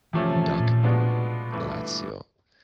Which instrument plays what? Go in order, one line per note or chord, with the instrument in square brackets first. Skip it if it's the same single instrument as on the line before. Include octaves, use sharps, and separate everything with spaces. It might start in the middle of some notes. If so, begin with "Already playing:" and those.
[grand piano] C3 F3 A3 C#4 [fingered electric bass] E3
[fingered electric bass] E3
A#2
[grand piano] B2 G#3 B3 D4 F4
G2 E3 A3